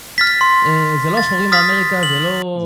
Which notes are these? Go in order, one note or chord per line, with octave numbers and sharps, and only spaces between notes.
F6 A6 B6
C6
A6
D#6 F6 A6 B6
F#7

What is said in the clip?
אה, זה לא השחורים מאמריקה, זה לא...